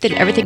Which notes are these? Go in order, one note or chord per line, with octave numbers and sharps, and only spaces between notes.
F#2 B3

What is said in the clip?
that everything